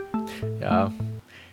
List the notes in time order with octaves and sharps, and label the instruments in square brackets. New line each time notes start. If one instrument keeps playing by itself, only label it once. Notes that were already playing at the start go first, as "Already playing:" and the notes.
Already playing: [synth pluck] G4
A3
A2
A3
A2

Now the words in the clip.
Ja.